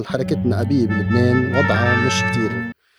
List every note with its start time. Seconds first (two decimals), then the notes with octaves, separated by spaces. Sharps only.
0.10 F#3
0.25 G2
0.41 G2
0.57 A3
0.73 F#3
0.89 G2 A4
1.05 G2
1.10 A4
1.21 A3
1.33 A4
1.37 F#3
1.53 G2 A#4
1.64 A4
1.70 G2
1.75 G4
1.85 A3 A4
2.02 F#3
2.17 A#2
2.34 A#2
2.49 A#3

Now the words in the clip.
الحركات النقابية بلبنان وضعها مش كتير